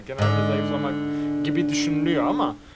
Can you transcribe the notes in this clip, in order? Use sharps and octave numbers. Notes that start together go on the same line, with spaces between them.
G#2 D3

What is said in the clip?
Genelde zayıflamak gibi düşünülüyor ama